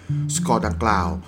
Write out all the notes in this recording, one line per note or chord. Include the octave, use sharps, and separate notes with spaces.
D3
F3
E2
F#3